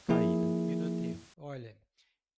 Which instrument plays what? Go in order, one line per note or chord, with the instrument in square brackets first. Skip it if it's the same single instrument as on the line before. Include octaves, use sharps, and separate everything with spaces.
[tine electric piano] F3 A#3 E4 G#4